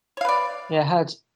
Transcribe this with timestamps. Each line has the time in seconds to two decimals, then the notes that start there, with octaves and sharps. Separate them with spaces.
0.17 C#5
0.21 F5
0.25 B4
0.29 D5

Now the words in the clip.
Yeah, it had